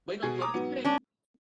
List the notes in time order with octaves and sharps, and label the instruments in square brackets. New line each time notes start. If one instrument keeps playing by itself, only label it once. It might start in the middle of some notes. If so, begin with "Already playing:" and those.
[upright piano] B2 G#4 G#6
A#5 D6 D#6
G#2 F#3 B3
[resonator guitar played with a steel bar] C#4 D4